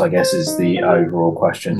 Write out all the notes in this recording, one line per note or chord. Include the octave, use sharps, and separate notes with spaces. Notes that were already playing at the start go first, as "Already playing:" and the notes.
C5
D#4
F4
G4
F4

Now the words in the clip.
I guess is the overall question.